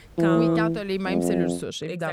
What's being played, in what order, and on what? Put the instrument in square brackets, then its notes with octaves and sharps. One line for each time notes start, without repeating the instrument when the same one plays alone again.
[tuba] E3
F2